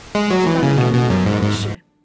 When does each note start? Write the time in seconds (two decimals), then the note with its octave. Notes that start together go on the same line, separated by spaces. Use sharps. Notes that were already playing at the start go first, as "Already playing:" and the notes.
0.15 G#3
0.30 F#3
0.47 E3
0.63 C#3
0.78 B2
0.93 B2
1.10 F#2
1.26 G#2
1.42 G#2